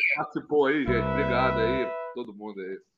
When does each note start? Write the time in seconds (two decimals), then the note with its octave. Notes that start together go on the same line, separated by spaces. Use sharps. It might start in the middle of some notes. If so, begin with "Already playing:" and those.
0.88 C2 B4 E5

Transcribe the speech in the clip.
Participou aí, gente. Obrigado aí, todo mundo aí.